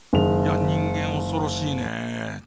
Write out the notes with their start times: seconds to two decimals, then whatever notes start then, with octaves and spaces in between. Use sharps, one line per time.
0.13 F#1 D#3 G#3 F7